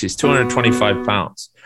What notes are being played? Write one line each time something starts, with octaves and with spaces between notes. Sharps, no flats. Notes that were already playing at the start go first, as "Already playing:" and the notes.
B3 F#4
B3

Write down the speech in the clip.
He's 225 pounds.